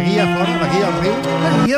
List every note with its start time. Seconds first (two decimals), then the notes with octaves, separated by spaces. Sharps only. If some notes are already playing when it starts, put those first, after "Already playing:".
Already playing: F3
0.17 F4
0.44 E4
0.64 C4
0.84 E3
1.04 C3
1.23 C3 E3
1.50 C#3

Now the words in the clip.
guia fora, la guia al riu... La guia